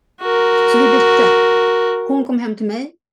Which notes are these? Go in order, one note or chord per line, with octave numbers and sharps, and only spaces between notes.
F#4 A#4